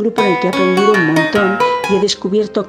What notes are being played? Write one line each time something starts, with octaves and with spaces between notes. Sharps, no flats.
B3
C#4
F#4
B2
D#4
A#2
B4
G#5